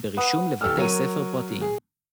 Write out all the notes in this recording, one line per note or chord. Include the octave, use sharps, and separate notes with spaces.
B4 F#5 D#6
D1 G4 A4 E6 F6
F#3 A#4 C#5 D#7
G#4